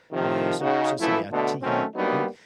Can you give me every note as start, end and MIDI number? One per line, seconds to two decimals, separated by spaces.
0.12 0.54 48
0.12 0.54 51
0.12 0.54 53
0.60 0.92 49
0.60 0.92 63
0.60 0.92 66
0.99 1.19 42
0.99 1.19 52
0.99 1.19 53
0.99 1.19 57
0.99 1.19 64
1.31 1.52 47
1.31 1.52 50
1.31 1.52 57
1.62 1.84 51
1.62 1.84 54
1.62 1.84 57
1.62 1.84 60
1.62 1.84 61
1.95 2.25 54
1.95 2.25 55
1.95 2.25 58
1.95 2.25 59
1.95 2.25 62
1.95 2.25 63